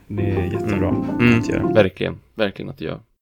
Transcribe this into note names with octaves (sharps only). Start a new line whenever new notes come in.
E2 E3 G3 F4
G4
F4
D4
A1 A2 E3 G3 C4
D4
D4
E4
D3 F3 F4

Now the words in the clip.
Det är jättebra Mm. att göra. Verkligen, verkligen att det gör.